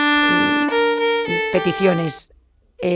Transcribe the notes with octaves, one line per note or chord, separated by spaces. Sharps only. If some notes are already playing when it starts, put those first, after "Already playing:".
Already playing: D4
A#4
A#4
A4
G4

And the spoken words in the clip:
mm, peticiones